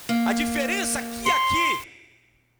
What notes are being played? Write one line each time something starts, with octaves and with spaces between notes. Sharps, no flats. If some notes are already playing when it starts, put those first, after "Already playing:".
A#3
C#5 C6